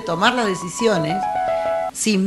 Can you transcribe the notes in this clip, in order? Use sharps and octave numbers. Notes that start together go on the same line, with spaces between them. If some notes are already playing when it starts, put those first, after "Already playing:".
Already playing: B5
C#6
C#6
B5
E5
F#5
G#5
F#5
E5
E5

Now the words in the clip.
tomar las decisiones sin